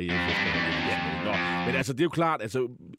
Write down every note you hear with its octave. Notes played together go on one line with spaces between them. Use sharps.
F2
G2
G2
F2
E2
F2
F2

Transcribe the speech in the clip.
3F efterhånden, jeg ved det Ja. simpelthen ikke. Nå, men altså, det er jo klart, altså,